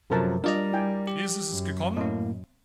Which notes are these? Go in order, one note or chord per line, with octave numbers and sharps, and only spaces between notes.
F#2 C3 F3 F#3 A4 A#4 A5
G3 D4 F4 A#4 D5 D#5 A#5
E4 G5 G#5
G4
F#2
A2 A#3 D#5